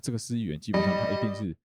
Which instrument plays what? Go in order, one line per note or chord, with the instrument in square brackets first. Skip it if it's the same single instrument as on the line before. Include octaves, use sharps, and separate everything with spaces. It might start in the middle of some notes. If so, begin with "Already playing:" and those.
[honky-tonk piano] G3 [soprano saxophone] D#5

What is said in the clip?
这个市议员基本上他一定是。